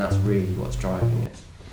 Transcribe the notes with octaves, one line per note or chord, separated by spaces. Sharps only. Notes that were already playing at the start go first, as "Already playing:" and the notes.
G2
A#2
G2
B2
A#2